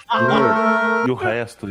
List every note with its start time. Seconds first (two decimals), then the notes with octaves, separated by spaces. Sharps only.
0.13 A3 C5
0.27 A3 A#4
0.40 A4
0.47 A3
0.55 A#4
0.64 A3
0.81 A3